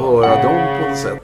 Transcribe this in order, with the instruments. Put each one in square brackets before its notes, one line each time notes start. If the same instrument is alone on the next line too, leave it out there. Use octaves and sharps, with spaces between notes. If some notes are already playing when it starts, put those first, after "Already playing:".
[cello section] C#3 [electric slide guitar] F#5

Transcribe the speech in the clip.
höra dem på något sätt.